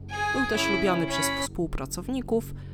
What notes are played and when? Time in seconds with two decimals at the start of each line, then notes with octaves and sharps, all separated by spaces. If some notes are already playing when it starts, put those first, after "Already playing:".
0.10 G#4 G#5
0.55 C#4 E4
1.08 C#4 B5